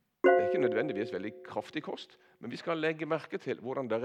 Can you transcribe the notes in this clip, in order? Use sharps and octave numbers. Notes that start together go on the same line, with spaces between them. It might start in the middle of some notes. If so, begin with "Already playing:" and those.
F#4 C5 F5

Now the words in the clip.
det er ikke nødvendigvis veldig kraftig kost, men vi skal legge merke til hvordan det